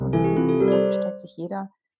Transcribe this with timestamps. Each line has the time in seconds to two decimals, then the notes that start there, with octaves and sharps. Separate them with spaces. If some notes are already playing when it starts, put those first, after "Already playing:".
Already playing: C2
0.13 E3 A4
0.24 G4
0.36 C3 F4
0.49 A4
0.60 G3 A#4
0.68 D5
0.72 C5